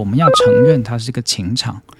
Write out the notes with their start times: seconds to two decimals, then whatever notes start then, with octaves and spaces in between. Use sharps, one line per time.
0.21 E6
0.28 C5
0.34 D#6
0.40 B4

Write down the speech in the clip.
我们要承认它是个情场，